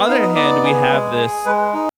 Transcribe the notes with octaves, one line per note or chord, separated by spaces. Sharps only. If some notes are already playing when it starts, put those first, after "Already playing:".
Already playing: B3
D#4 F5
D#5
B3 D5
G#4
G#3
G#4
G#3 B4
D#4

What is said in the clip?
other hand, we have this